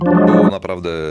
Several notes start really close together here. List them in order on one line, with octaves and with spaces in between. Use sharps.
F3 D4 F#3 G#3